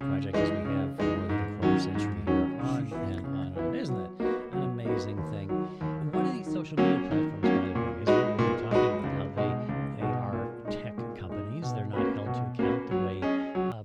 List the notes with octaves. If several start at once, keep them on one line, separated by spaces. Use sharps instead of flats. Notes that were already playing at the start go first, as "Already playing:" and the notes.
C#3
E3 G#3 D#4
C#3
E3 G#3 D#4
G#2
D#3 F#3 C#4
G#2
D#3 F#3 C#4
C#3
E3 B3 E4
C#3
E3 B3 E4
F#3
A#3 D#4 F#4 B4
F#3
A#3 D#4 F#4 B4
D#2
D#3 F#3
D#2
D#3 F#3
D#3
F#3 A#3 C#4
D#3
F#3 A#3 C#4
A#2
G#3 D#4 F#4 B4
A#2
G#3 D#4 F#4 B4
C#2
B2 G#3 D#4
C#2
B2 G#3 D#4
A#2
G#3 D#4
A#2
G#3 D#4
B2
A#3 C#4 F#4 B4
B2
A#3 C#4 F#4 B4
F#3
C#4 G#4 D#5
F#3